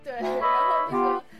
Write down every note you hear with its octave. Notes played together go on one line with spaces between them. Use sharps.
D2
B4 C#5 D#5 E5 B5
B3 F4 G4